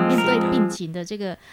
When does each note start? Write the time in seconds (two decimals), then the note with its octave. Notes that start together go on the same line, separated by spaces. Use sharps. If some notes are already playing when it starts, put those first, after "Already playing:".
Already playing: F3 G#3 C4
0.18 A#4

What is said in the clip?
面对病情的这个